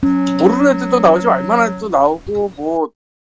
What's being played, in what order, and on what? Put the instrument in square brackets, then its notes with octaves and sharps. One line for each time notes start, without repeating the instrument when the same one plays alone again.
[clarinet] F#3 [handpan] C#4